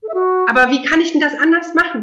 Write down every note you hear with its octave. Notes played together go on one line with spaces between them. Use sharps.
A4
E5
F#4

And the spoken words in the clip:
Aber wie kann ich denn das anders machen?